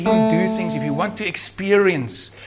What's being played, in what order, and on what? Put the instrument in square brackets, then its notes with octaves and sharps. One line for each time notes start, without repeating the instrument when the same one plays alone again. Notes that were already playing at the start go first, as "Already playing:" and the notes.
[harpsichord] A3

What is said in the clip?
Him do things, if we want to experience